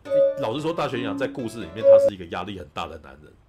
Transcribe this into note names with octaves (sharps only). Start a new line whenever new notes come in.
D4 C#5 D#5
F3
C#3 F3
E4
D2 D4 E5
C#4 B4 C#5